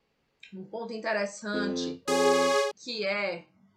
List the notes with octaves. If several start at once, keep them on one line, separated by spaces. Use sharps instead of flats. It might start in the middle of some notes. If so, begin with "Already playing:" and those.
F2
F2 G#4 C#5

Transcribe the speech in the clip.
um ponto interessante que é,